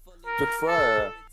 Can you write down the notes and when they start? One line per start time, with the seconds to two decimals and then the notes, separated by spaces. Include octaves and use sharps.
0.26 A#4
0.68 A4